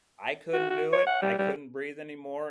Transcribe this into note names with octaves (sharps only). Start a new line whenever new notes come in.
F#4
F#4
C#5
F#5
G3
G3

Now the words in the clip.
I couldn't do it. I couldn't breathe anymore.